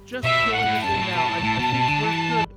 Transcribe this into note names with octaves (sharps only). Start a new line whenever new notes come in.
B2 E5
A2
F#5
A2
F#2 A5
B2
A2
B2
A2
A2
B2
B2
D3
E3